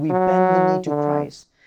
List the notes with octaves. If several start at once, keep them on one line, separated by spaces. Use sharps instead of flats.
F#3
D3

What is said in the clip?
We bend the knee to Christ.